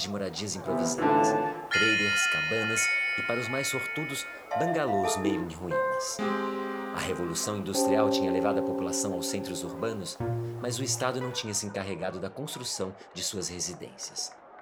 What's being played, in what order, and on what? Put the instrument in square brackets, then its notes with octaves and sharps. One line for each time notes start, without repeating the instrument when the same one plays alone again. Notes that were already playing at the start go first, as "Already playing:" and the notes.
[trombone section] C3 E3 B3
[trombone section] G#1 A2 [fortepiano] D3 E3 [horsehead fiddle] F4 A5
[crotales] F6 A6 A#6 C7 D#7 F#7
C#7
[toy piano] D5 E5 F5 A5 C6
E4 E5
E5 F5 B5
G#4 A4 E5 A5 A#5 D#6
D#4 E4 B5
[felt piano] C5
[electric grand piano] G#3 C4 G4
[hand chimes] C#4 G4 C5 C#5 G5 A5
[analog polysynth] A#2
B4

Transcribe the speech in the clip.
de moradias improvisadas, trailers, cabanas e, para os mais sortudos, bangalôs meio em ruínas. A Revolução Industrial tinha levado a população aos centros urbanos, mas o Estado não tinha se encarregado da construção de suas residências.